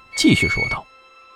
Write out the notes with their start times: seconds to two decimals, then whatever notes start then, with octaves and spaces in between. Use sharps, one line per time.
0.17 C#7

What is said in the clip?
继续说道